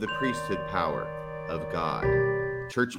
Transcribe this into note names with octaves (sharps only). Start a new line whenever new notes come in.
D#3 C#5 D5 C6 G6 F7
B2 G3 G4 B5 A6 B6